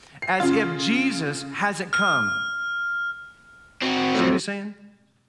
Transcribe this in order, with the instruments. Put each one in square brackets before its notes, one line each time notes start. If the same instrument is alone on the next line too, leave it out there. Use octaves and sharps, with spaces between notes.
[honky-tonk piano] C7
C#3 F4
[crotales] F6
[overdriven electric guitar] C4 F#4
[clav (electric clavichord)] F2 A2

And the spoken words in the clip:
as if Jesus hasn't come. You see what he's saying?